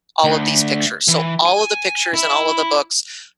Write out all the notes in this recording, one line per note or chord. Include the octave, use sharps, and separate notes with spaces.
D2
E3
G#5
E4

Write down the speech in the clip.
all of these pictures. So all of the pictures and all of the books